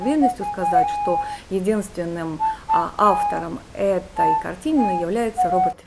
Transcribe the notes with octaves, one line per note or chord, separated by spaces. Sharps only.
G#5
F#5
G#5
G#5
F#5
G#5
A5
A5
G#5
A5
G#5
F#5
F5
F#5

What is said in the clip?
уверенностью сказать, что единственным автором этой картины является Роберт